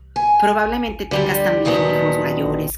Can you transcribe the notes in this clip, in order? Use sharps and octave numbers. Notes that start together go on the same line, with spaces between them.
G#5
D3 G3 G4
A#2 D#3 F3 F#3 B3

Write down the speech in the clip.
Probablemente tengas también hijos mayores